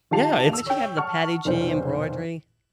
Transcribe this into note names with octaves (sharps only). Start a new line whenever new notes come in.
D#3 F4 G4 A5 C7 F7
E6 F7
C#5 G5
F#5 A5 C#6 F6
F1 B1 C5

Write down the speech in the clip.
Yeah, it's. I bet you have the Patty G embroidery.